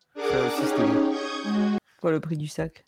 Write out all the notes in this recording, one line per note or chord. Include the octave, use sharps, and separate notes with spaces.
D4 G#4 A#4 F#5 D6
C#4 D#4 G4 G#4 C#5
C#6 D#6 G6 G#6
G#3 F#4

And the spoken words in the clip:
Ça aussi, c'était bon. Quoi, le prix du sac?